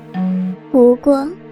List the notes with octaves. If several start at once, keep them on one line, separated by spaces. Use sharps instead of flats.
F#3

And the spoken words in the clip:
不过，